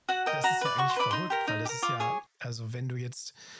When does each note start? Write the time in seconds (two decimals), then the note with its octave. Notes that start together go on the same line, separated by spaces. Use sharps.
0.09 F#4 F#5
0.26 A#4 D#5 G5
0.44 F#4 A#5
0.61 B4 D5
0.78 F#4 C#6
0.90 C6
0.96 B4 D5 B5
1.11 D#4 C6
1.30 G4 A#4
1.47 D#4
1.65 G4
1.69 A#4
1.82 F4 D6
2.00 G#4 C#5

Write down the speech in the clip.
das ist ja eigentlich verrückt, weil das ist ja, also wenn du jetzt